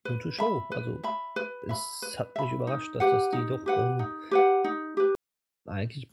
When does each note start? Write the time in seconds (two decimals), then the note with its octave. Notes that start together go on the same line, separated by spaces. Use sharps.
0.05 B4
0.38 E5 B5
0.72 B4
1.03 E5 B5
1.36 B4
1.69 E5 B5
2.02 B4
2.36 E5 B5
2.67 D#4
3.00 G4 B4 F#5
3.33 D#4
3.66 G4 B4 F#5
3.99 D#4
4.31 G4 B4 F#5
4.64 D#4
4.97 G4 B4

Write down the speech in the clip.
gute Show. Also es hat mich überrascht, dass das die doch ähm, eigentlich